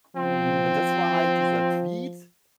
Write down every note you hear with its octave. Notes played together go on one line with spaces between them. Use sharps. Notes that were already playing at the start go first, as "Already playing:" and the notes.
F3 C4